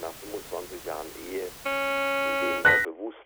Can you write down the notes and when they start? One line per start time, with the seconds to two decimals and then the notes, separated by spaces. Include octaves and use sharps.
1.66 C#4
2.65 B3 F#6 A#6 B6